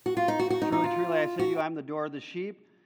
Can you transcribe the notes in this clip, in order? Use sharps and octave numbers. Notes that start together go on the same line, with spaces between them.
F#4
F4
D#4
F#4
F#4
D#4
D#4
F4
F#4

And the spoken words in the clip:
Truly, truly, I say to you, I'm the door of the sheep.